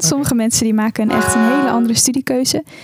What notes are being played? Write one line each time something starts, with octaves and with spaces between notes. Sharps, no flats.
F#3 G#3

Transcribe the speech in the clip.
Sommige mensen die maken echt een hele andere studiekeuze.